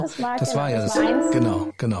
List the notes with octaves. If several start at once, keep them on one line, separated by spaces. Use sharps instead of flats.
E5
D#4 E4 C5 D5